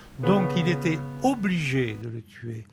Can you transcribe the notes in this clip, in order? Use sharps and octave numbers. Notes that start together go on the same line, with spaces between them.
C#3 B3
C#3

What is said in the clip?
Donc il était obligé de le tuer.